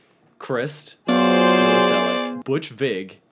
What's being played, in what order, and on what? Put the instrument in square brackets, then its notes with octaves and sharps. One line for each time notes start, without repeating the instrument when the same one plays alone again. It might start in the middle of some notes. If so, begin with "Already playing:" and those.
[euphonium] F#3 [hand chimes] B3 [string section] F4 G#4 C5 [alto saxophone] D5